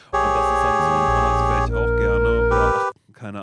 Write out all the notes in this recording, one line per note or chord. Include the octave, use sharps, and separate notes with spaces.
A#1 G4 G#4 C#5
D#2
A#1
A#4
G4 B4